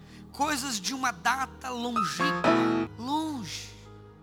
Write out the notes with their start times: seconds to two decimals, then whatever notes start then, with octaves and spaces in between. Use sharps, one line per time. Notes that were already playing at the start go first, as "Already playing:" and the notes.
1.96 D#6 E6
2.19 F3 C#6 G#6
2.44 B2 E3 A3 E4